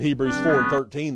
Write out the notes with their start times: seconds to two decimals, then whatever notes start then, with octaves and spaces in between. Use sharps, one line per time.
0.24 E2 C#3 F#3 C4 D4
0.48 B3 C#4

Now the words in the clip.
Hebrews 4 and 13,